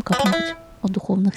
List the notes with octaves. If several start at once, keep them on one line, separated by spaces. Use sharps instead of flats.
B3
C#4
B3
E4